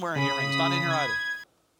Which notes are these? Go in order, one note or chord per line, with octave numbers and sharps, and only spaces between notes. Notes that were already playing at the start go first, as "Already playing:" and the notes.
C#3 B5 D#6 B6
G#6